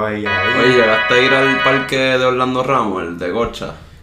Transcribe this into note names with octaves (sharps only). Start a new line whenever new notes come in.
C#5 D#5 F#5 B5